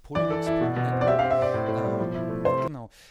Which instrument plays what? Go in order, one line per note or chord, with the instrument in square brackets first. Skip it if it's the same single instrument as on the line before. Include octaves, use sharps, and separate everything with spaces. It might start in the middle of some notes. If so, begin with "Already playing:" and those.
[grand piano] E3 [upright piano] D5
[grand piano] A4
E4
B2
B2
C4
[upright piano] D5
[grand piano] G4 [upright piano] E5
[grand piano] C4 [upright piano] F5
[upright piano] E5
[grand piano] C4 [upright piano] D5
[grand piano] A2
A2
G3
F3
E4
A3
[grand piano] C3 [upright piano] C5